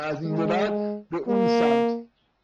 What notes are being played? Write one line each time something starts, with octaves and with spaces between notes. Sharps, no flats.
G#3
A#3